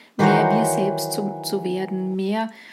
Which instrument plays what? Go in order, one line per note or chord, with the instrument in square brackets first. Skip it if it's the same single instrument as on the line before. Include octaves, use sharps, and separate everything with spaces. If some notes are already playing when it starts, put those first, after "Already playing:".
[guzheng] D#3 E3 F#3 F#4 C5 C#5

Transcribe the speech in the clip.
mehr wir selbst zu, zu werden, mehr